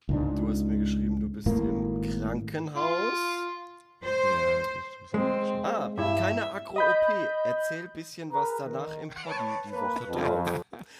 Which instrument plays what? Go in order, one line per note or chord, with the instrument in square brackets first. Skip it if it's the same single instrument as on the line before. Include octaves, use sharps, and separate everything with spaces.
[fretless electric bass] C#2 G#2 D4
G#1 A2 A#3
[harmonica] F4
[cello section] C5
[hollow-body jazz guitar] G#3 [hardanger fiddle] C4
[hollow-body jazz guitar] G2 E4 [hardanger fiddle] E5
[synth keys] D#5 B5 G6
[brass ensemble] G#4 A#4 B4 A#5
D#3
B4 C#5 A5
A#3 B4
F2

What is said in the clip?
du hast mir geschrieben, du bist im Krankenhaus. Ja, okay, stimmt, das habe ich echt geschrieben. Ah, keine Agro-OP. Erzähl bisschen was danach im Poddy die Woche drauf.